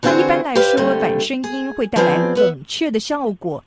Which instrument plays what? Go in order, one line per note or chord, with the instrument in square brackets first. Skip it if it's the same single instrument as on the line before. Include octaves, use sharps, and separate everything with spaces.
[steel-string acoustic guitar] D3 E3 C4 F#4 G#4 C5
G4 B4 C5 D5 F5
D3 G3 A3 A#3 C4
G#4
F3 B3 C4 G#4 D5
B3 B4 E5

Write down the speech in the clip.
那一般来说，反圣音会带来冷却的效果。